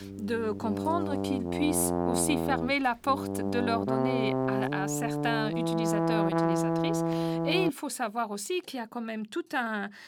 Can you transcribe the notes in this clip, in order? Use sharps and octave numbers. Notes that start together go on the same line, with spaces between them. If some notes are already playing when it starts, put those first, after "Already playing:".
Already playing: G2
G2
F2
E2
G2
C3
D3
E3
E3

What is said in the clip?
de comprendre qu'ils puissent aussi fermer la porte de leurs données à, certains utilisateurs, utilisatrices. Et il faut savoir aussi qu'il y a quand même tout un,